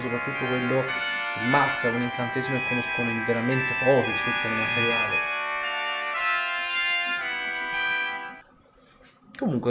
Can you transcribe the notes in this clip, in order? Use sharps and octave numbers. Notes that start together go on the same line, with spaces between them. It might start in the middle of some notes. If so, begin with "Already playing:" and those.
Already playing: G#3 C#4 F4
G5
A#3 D4 F4 F#5
F#5
C4 E4 G4 G5
G#5
C4 E4 G4
A5
B3 D4 G4 G#5
G#5
A3 D4 F#4
F5
C4 F4 E5
F5
B3 E4 G4 F#5
G5